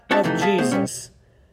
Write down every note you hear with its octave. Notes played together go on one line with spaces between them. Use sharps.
C4 D4 F#4 C5 E5 A5
F2 C3 E3 A3 D#4
G#4 E5 F5 A5
A3 B3 G#4 C5
G2 C3 G3 C#4